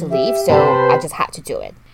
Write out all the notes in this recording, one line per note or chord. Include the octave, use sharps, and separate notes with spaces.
G4 E5
C3 G4 B4 C5 A5 B5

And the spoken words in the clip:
to leave, so I just had to do it.